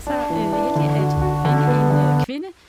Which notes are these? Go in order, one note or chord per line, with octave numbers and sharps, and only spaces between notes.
D4
E3
D4
D3
F#4
F#4
D3
B3
D3